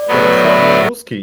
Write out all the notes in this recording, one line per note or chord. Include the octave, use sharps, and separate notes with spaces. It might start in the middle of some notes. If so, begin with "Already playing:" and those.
Already playing: D5
A2 F#3 B3
B4
C#5
D5
E5
E5